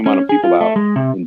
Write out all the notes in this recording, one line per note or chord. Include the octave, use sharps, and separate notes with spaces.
C#4
G#4
F4
A3
G#3
C3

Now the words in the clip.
amount of people out in